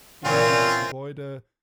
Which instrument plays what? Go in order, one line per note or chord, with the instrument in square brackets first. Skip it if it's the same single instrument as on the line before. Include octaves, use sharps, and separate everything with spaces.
[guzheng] A#2 E3 [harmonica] C4 C#4 F4